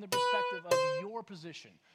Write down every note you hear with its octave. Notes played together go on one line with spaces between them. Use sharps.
B4
C5